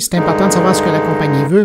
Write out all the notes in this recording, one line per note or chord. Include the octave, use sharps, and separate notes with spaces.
G2 D3 G#3 D#4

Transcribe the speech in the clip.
c'est important de savoir ce que la compagnie veut,